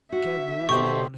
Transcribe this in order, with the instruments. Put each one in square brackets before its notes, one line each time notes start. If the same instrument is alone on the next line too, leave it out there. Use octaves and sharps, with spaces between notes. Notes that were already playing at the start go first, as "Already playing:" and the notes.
[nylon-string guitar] F#4 [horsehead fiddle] E5
[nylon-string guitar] B2 G5 [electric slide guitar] G4 A4 C5 [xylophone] C#6